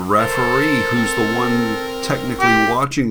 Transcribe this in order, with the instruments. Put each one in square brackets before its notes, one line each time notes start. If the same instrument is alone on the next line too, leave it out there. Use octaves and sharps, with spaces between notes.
[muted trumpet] A4 [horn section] A#4 C5
[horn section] C4 A#4
[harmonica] G4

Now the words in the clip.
referee, who's the one technically watching